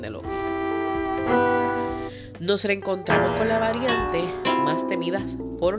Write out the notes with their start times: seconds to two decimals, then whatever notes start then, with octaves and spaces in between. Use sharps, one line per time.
0.23 E4 G4
1.26 B3
3.10 E2 A#2
3.88 F#4 A5
4.45 C4 E4 F4